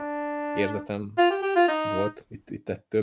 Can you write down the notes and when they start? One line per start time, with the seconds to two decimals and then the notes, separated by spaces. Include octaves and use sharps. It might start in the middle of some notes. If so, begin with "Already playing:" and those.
Already playing: D4
1.18 F4
1.31 G4
1.42 G4
1.56 F4
1.68 D#4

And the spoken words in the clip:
érzetem volt itt, itt ettől.